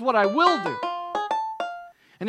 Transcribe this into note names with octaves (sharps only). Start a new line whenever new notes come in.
D5
G4
B4
F4
G#4
A5
F5